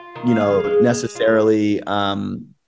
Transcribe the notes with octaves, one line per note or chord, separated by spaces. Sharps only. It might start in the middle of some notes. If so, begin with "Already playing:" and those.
Already playing: F4
D#3
F5
G#4
G#3
G#3
F4